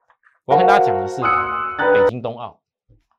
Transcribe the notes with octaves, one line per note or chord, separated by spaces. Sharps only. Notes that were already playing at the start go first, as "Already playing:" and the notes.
F#4 A#4 C5 F5 F#5 A5
C6 D#6 E6 F#6 C#7
B4 D5 G5 A#5 F#6 A6